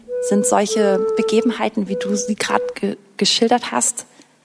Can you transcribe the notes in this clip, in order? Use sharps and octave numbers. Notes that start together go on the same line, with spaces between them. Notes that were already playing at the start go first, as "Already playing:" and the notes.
B4
A4
B4
B4